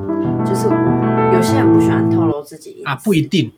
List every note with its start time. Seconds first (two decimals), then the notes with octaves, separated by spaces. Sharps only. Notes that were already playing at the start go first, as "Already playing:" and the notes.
Already playing: G2
0.09 E4
0.24 B2
0.39 A3
0.55 A4
0.70 E4
0.87 B2
1.02 A3
1.17 A4
1.33 A3
1.48 A2
1.64 E3
1.79 A2
1.94 A3
2.10 A2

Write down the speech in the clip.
就是我。有些人不喜欢透露自己啊，不一定。